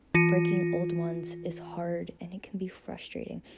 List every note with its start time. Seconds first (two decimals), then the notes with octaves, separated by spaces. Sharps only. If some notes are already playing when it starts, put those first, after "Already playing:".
0.14 E3 F4 A#6 C#7 D#7